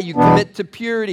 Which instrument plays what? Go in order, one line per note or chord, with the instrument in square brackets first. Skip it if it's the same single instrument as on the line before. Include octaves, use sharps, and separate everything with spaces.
[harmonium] E2 B2 B3 D4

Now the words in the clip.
You commit to purity.